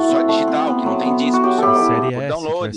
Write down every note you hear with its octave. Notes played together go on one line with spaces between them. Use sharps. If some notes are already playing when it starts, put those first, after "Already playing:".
Already playing: A3 E4 F#4 A4
C4
A3
C4
B3
F#3
B3
B3
F#4
F#3 G4
B3 G4 A4
E4